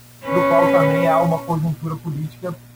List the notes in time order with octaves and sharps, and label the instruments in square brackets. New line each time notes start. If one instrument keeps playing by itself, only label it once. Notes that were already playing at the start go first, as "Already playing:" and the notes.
[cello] C#4 B4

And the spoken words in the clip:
do qual também há uma conjuntura política